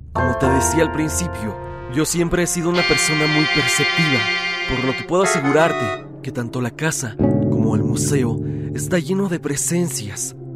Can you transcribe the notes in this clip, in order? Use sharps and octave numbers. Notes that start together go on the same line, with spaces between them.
F2 A3 C5
E2 F4 A#4
F4 G4
F#4 G#4 A4 E5 F5 G#5
F4 G#4 A4 F#5
F#4 E5 D#6
D2 G#2 B2 C#4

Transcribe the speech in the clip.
Como te decía al principio, yo siempre he sido una persona muy perceptiva, por lo que puedo asegurarte que tanto la casa como el museo está lleno de presencias,